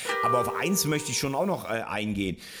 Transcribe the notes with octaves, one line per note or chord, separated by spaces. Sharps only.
G4 A#4 B4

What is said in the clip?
Aber auf eins möchte ich schon auch noch äh, eingehen.